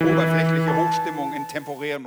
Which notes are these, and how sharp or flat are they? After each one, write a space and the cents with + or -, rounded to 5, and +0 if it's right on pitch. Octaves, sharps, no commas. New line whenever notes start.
E3 -20
A5 -20
A5 -5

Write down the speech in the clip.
oberflächliche Hochstimmung in temporären